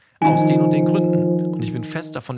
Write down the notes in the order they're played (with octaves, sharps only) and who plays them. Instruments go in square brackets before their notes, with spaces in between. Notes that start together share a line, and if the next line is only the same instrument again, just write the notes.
[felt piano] D#3 [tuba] F3 [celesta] G#5